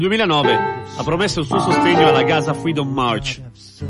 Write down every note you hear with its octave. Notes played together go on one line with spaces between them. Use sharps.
G4 A4
A1
D4 A4
G#4 A#4 G5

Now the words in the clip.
2009 ha promesso il suo sostegno alla Gaza Freedom March,